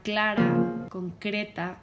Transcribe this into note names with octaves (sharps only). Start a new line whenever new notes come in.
C#3 F3 A#3